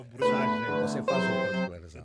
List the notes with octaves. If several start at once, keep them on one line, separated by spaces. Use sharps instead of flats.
E2 D3 A3 B4
E2 D3 A3
E2 C3 F#3 C5
C3 F#3